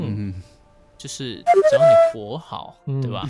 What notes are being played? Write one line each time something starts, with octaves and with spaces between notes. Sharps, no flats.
F5
G4
D#5
C#5
E5